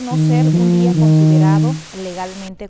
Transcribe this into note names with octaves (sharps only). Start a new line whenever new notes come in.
D#3
F3
D#3